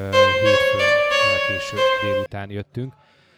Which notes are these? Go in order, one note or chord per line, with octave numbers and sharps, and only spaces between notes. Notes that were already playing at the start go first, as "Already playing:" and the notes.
C5
C#5
D5
C#5
C5